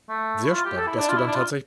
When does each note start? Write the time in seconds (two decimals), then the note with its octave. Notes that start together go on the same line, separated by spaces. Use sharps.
0.09 A3
0.43 E4
0.54 F4
0.65 G4
0.77 A4
0.87 E4
0.98 D4
1.09 F4
1.17 E4
1.27 D4
1.35 F4